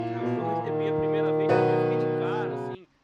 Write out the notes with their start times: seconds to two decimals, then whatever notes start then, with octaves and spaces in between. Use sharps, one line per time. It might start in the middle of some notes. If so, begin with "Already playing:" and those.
Already playing: A#2 A#3 E4
0.14 B2
0.35 E3
0.58 D#3
1.49 B2 F#3 B3 F#4 B4
2.39 C#3